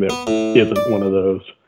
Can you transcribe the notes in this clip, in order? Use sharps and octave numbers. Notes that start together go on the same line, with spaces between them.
B3
A2
D5